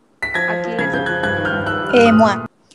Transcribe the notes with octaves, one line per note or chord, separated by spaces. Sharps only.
B6
F3 G#6 A#6
F3
F3
C#3 G#6
C#3 G6
F3 F#6 G#6
G2 F#6 G#6
D#3
F6 G6
G2
D#3 E6 F#6
G3
F6
G2 F#6
D#6 F6
A#2
A3